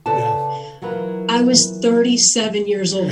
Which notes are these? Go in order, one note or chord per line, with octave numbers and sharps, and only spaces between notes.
C#3 A4 B4 D5 A5
E3 F#3 F4 A#4 B4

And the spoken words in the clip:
Yeah. I was 37 years old.